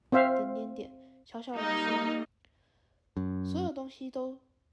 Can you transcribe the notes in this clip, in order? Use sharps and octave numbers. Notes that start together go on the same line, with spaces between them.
C4 C5 E5 F5
G3 A#3 D#4 D#5
F#2